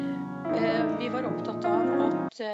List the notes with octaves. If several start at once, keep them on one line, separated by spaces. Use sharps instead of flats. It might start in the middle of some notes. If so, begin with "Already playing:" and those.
Already playing: E2 C#3 F#3 C#4
E4
A2 E3 A3 D#4
E4
D4
D#4
A#2 F3 G#3
F4
D#4
C4
C#4
E3 G3 D#4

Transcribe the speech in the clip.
Vi var opptatt av at